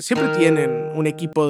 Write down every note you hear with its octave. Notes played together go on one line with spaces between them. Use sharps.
D#3 A#4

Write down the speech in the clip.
siempre tienen un equipo